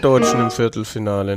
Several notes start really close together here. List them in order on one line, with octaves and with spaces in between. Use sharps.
A#3 D#5 F#4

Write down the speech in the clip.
Deutschen im Viertelfinale,